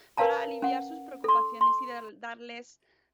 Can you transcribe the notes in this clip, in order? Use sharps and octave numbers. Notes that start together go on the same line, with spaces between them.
A#4 B4 C#5 F5 A5 A#5
C#4 F#5
A4 C6
C6